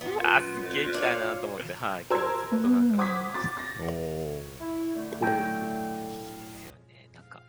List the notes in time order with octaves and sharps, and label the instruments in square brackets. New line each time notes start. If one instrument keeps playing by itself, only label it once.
[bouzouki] B3 [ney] F4
[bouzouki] D4 C#5 F5
[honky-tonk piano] A#4 C5 A5 C6 E6 G#6
B4
C5 F#5 D6 D#6 G#6 B6
D6 A6
A6 A#6
[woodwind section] E4
D3 A3
[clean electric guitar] A2 F#3 G5